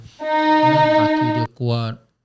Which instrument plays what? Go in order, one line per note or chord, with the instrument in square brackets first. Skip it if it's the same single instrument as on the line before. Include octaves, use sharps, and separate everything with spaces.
[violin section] D#4